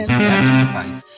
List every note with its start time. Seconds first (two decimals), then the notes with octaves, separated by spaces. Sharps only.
0.09 B2
0.19 G#3
0.30 G3
0.41 C3